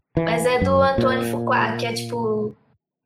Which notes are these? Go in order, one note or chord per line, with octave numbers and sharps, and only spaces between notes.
E3
F#2
A#2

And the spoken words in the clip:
Mas é do Antônio Fuqua, que é tipo